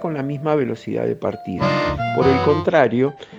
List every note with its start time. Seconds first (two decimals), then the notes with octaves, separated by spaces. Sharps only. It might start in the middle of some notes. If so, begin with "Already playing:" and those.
1.61 C#3 F#3 G3 D4 D#4 F4
1.85 F1 C#2
1.99 A#2 F5
2.21 F#2 E3 F#3 B3
2.48 F3